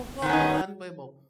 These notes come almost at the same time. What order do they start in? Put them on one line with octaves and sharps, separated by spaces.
D#3 B3 C#4 D#4